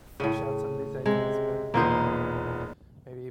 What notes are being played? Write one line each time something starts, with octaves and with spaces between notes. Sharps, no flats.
A2 C#3 D#7
C3 G#3
E1 A#2 A#3 B3 D#4 C5